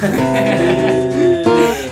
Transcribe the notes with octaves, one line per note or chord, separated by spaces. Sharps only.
C3 B4 E5
A#3 F4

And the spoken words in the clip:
e...